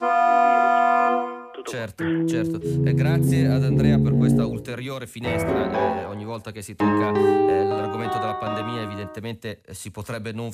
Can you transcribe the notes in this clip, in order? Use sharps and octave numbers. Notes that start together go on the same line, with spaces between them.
B3 F4
E3
E2 C#3
F2
D2
A#1
G1 E2 E4 C#7
G3 A3 C4 C#4 F#4 G#4
F#2
A3 G4 B4 C#5 G5 G#5
G#2
G4
D#4
F#4
D#4